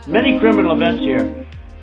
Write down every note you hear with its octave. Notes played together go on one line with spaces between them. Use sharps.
C4 D#4
C4 D#4
A#3 D4
C4 D#4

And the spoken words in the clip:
Many criminal events here.